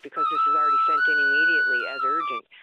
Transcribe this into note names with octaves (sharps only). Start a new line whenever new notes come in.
E6
D#6
E6
F#6
F6
E6
D6